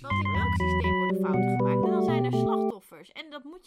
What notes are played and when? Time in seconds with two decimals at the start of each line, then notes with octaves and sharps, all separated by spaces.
0.10 G2 C6
0.25 C6
0.35 E2 B5
0.60 F#3 B5
0.84 F#3 B5
1.10 G3
1.34 B2 F#5
1.60 G3 B4
1.83 A3 F#4
2.08 B2 G4
2.33 A3 G4